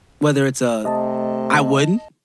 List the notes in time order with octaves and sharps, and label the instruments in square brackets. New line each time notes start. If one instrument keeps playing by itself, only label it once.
[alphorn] C3 [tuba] A3 [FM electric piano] D#5 A5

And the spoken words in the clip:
Whether it's a, I wouldn't.